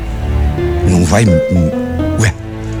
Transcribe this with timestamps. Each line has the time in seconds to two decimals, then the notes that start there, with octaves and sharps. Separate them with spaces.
0.58 F4
0.91 A3
1.28 C5
1.56 E5
1.72 B3
1.99 D#4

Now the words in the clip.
Não vai. Ué,